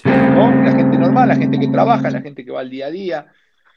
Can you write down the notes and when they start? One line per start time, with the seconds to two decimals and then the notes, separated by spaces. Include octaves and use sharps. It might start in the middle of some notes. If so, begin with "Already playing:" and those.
0.05 C#3 G3 A3 A#3 C4